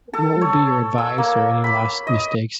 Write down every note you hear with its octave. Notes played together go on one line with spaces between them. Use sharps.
A4
C#5
E6
A#3
B5
D#5